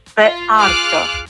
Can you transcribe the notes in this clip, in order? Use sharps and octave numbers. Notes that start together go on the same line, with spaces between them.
F4
F4 G#4 D6 F6 F#6